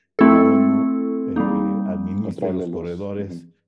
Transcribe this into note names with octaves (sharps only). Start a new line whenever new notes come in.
A3 C4 E4 A4
G3 A#3 D#4